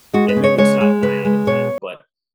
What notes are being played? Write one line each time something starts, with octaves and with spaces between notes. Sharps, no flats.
G#3 F#4
B4
C#3
C#5
G#3 C#5
G#3
C#3 B4
G#3
B2 C#5